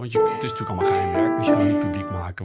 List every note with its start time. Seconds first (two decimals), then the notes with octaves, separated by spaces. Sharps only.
0.15 A4
0.81 G4
1.14 E4
1.47 D4